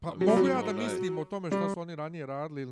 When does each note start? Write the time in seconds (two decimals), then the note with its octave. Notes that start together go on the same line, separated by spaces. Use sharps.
0.21 F#3
0.28 G3
0.36 F#3
1.51 G3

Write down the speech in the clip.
Pa mislim, mogu ja da onaj- mislim o tome šta su oni ranije radili ili